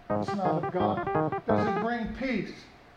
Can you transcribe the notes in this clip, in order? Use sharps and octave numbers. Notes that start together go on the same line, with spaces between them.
G#2 D#4
G4
D#3 G#4
G4
G#2 G4
F4
G4
D#3 G#4
G4
G#2
G#4
G4
G#4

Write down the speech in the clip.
it's not of God. Does it bring peace?